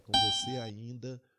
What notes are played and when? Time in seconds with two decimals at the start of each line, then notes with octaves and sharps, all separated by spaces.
0.14 G5